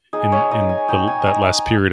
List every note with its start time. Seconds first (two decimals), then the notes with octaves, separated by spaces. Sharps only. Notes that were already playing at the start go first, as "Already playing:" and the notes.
0.13 D#4 G#4
0.32 C#5
0.51 D#4 D#5
0.69 G#5
0.88 D#4 G5
1.07 G#5
1.26 D#4 A#5
1.46 G#5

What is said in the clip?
in in the that last period